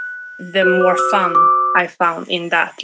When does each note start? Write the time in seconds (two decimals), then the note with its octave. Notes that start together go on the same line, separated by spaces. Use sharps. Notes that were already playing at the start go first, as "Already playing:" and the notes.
Already playing: F#6
0.62 F#4 C5 F#6
0.81 D6
0.99 E6
1.35 D6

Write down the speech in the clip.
the more fun I found in that.